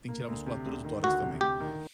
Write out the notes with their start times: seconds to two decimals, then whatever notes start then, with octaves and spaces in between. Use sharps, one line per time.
0.09 A#3
0.28 D2
0.46 C3
0.65 D2
0.85 D#3
1.03 D2 F#4
1.23 C3
1.41 D2 G4
1.60 D#3